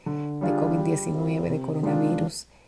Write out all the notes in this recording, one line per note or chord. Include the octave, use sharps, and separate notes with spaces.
D3
G3 D4 F4 G#4
G3
C4 F4 A#4
C3
D#3 G#3 D4 F4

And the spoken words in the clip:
de COVID-19, de coronavirus,